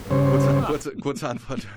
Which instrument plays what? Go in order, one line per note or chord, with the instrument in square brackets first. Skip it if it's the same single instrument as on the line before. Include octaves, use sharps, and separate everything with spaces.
[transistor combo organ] G2 C#3 C5 C#5